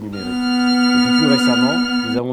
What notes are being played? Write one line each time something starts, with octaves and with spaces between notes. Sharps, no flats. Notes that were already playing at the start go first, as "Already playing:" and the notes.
B3 F6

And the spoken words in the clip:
numériques. Et puis plus récemment, nous avons